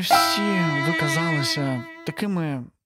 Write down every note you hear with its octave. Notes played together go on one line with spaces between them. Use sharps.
E4 F5 G5 E6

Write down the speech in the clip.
всі ви казалися такими